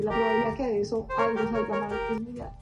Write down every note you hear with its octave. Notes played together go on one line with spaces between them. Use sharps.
G4 A#4
C5
A#4 C#5
G4 A#4
A#4 C#5
A#4 C#5
G4 A#4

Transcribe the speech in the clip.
Y la probabilidad que de eso algo salga mal es muy alta.